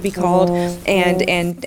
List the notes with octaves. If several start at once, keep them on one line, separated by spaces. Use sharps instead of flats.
F3
F#3